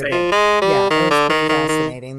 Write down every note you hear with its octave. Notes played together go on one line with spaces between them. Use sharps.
F3
G#3
G3
D#3
D3
D#3
D#3
D#3